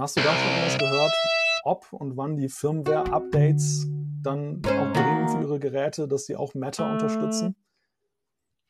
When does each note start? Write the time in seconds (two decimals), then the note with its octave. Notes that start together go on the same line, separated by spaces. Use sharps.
0.17 C2
0.80 E5
2.86 F#4
3.06 C4
3.33 D3
4.64 G#2 A3 C#4 C5
4.95 D#3 A#3 F#4
6.79 A3